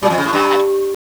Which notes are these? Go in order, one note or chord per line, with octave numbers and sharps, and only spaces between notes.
A#2
F2
C#3
A2
G2